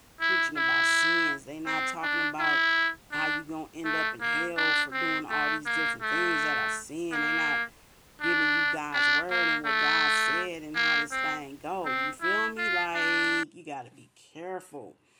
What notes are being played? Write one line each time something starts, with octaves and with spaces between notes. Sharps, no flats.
E4
E4
C4
D4
E4
D4
A3
A#3
D4
C4
A3
A#3
A3
A#3
D4
D4
A#3
A3
A#3
C4
C4
E4
F4
D4